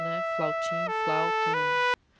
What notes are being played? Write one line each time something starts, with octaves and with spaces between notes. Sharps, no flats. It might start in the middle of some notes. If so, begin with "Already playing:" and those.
Already playing: E5
A4
B4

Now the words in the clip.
né? Flautim, flauta